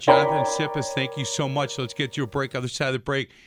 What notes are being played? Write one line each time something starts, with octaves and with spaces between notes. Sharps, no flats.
A#4 C#5 D5 G5 A#5 B5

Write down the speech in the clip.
Jonathan Tsipis, thank you so much. Let's get to a break. Other side of the break,